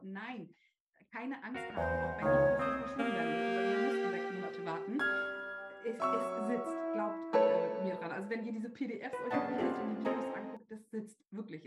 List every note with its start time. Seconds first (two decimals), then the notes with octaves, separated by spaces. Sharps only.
1.54 F#4 A#4 F5
1.77 E2 C5
2.22 C#2 D#3 C#5
2.59 C4 C5 D#6
2.99 A#3 G4
4.99 G3 F6 G#6
6.00 F#3 E5 C#6 E6
6.65 E4
7.33 A3 A4 B4 C#5
9.13 B4
9.31 B3 C#4 D4 D#5 F#5 A5
9.58 C4 C#4 F4 G4 A4
10.05 C4 A4 C5 D#5 G#5 A#5